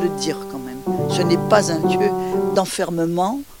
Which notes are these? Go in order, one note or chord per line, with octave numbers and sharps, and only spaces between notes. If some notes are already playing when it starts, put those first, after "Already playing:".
Already playing: G3 G4
F#3 F#4
D3 D4
G3 G4
G3 G4
F#3 F#4
G3 G4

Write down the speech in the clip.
le dire quand même. Ce n'est pas un lieu d'enfermement